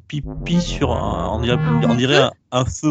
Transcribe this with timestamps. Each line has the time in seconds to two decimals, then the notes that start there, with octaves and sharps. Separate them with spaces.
0.23 G#1
0.37 F#1
0.52 F3
0.65 F1
0.83 E2
1.04 A#1
1.33 D#2
1.51 D#3
1.85 A#3